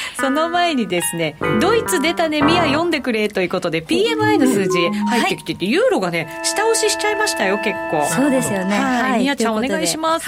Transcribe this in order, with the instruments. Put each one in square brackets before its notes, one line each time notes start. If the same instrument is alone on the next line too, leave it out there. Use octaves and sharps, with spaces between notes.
[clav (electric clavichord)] B3
G#5 A#5
G1 F3 B4 F#5
G3
E2 B2 D#3 A3 G4
[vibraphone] D#4
D#4
G4
F#4
C6
G#3
A#5
[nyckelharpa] E4 A5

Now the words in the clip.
その前にですね、ドイツ出たねミア読んでくれということで PMI の数字入ってきてて、ユーロがね下押ししちゃいましたよ結構。そうですよね。はい、ミアちゃんお願いします。